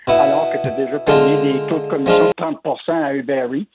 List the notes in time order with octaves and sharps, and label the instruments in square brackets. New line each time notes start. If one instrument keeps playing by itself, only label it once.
[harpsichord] B2 B3 E4
D3 G#3 D4 F4
F3 G#3 D4 F4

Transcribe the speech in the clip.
alors que tu as déjà payé des taux de commission de 30% à Uber Eats.